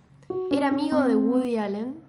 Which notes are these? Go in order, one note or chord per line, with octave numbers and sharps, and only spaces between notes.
F#4
C#4
C#4
C4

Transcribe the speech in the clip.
era amigo de Woody Allen.